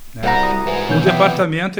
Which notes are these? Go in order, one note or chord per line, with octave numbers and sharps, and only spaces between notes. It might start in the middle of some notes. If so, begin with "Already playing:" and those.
C2 G3 E4 F#4 A#5
D#6
G#2 E3 G#3
B2 E3 C#4 G6
F2 C3 B3 E5 G5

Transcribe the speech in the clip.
né? O departamento